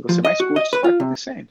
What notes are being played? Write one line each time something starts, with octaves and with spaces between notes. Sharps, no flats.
F3
D#5
F#4
D#5
B4
F4
C3